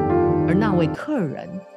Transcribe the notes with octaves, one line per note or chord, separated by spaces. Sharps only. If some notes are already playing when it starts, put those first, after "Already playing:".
Already playing: G1 F2 D#3 G4 A4
F4
D#3